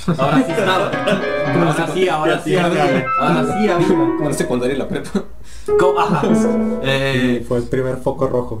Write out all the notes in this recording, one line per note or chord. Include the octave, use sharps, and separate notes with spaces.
E5
C3 G3 G#3 A#3 C5
B2 B3 C#4 F4 C5 C#5
G#4 C5 D5
F#3 G3 A#3 C#4 G4 D#5
C5
E6
B3
G#4
F#5
F4
D#4
E4
F#4
D#5
G#4
A3
B4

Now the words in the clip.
Ahora sí estaba. Como ahora sí, ahora sí sí había. Ahora sí había. Como en la secundaria y la prepa. Co- Ajá. Y Eh, fue el primer foco rojo.